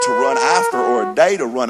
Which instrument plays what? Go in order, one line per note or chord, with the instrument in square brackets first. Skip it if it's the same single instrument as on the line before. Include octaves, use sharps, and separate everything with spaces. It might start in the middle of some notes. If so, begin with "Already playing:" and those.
Already playing: [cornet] B4
A#4
F#4